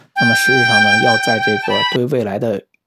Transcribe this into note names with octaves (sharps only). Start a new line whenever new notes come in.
G5
A5
B5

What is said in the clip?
那么实质上呢，要在这个对未来的